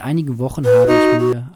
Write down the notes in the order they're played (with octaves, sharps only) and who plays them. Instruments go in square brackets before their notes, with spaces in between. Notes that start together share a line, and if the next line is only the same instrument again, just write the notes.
[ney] B4
[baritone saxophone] D#4 [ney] F#4
[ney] F#4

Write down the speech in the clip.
einigen Wochen habe ich mir